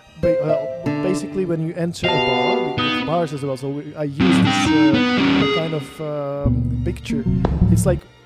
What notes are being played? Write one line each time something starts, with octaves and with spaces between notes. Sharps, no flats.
C5
E5
D3
B3 F#4 G4 D#5 F5 A5
B3 D#4
F#3 C4
D4 G5
D#4
B3
G3 C#4
G#4
C#2 A#2 B3
A#3
D#1 C3 F#3
C#2 E3
D2 A2 F3 F#3
D2 C#3